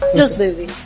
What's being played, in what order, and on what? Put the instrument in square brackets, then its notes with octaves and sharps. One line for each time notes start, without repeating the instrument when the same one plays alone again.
[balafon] C#5